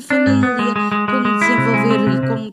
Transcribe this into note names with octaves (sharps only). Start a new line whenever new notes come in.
D4
G#2
B3
G#3
G#3
G#3
G#3
G#3
E4
C3
G#3
C4
C3
C3